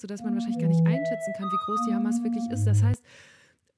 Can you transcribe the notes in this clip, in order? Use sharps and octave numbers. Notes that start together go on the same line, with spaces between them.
A#3
E3
E5
D#6
A#3
A#3
G#2